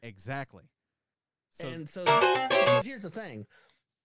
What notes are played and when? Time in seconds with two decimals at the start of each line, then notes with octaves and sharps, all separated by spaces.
2.06 A#3 D4 E4 A#4
2.20 D4 F#4 C5 G#5
2.35 C4
2.50 E4 G4 C5 C#5
2.66 B2 C5 C#5